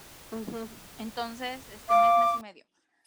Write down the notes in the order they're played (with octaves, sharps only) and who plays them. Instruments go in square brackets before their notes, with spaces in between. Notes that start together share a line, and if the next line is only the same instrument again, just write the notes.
[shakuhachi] F5 [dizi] D6